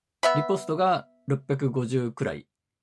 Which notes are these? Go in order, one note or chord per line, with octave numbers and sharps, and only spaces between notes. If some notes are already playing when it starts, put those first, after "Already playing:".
B3 E5 B5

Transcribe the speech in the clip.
リポストが650くらい、